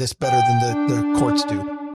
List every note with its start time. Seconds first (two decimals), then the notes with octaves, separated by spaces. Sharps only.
0.22 G5
0.69 D4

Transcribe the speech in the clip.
this better than the, the courts do.